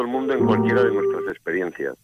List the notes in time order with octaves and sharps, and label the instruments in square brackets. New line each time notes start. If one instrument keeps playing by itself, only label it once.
[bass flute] A4
G#4
[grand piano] A2 F#3 A#3 [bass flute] G4